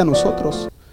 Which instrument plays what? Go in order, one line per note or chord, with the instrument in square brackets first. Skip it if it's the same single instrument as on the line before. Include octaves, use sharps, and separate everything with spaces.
[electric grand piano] F3 B3 F#4 [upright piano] D5
[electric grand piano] F3 A3 F4